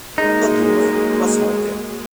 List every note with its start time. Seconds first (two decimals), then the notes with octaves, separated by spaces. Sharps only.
0.18 F#3 G#3 A#3 D#4 G#4